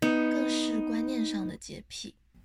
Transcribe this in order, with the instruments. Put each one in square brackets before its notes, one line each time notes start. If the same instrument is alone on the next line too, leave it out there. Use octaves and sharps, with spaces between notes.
[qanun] B3 [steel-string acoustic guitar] D#4